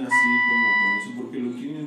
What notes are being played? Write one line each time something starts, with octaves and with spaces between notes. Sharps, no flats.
B5